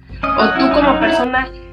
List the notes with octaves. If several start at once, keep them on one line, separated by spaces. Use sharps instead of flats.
C#4 D#5
F#3 F#4
C#4 E4
F#3 D#4
C#4 D#4
F#3 E4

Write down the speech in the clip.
O tú como persona,